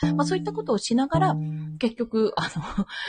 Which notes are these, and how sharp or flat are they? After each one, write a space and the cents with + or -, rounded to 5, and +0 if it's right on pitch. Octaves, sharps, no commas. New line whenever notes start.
E3 +15 D4 +0
D#3 +0 D4 +15